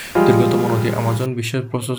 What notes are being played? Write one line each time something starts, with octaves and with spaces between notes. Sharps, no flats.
F3 G3 G#3 F4 G#4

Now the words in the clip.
দীর্ঘতম নদী। অ্যামাজন বিশ্বের